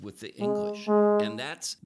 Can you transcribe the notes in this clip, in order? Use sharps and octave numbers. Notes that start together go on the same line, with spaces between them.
G#3
G#3